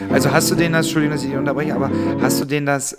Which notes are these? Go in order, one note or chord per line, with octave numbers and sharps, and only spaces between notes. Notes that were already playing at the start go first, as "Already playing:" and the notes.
Already playing: G2
D3 F3 G#3 C4
C3
E3 A3
C#3
E3 G3
D#3
G#3 B3 D4 F4
F2
C3 F3 A#3 D4
D#3
F#3 A3
G2
E3 G3 C4
C#3
F3 A#3 C#4